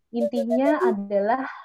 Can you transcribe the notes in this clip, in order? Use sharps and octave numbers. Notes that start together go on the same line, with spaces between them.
D5
C#5
E5
E5
F#4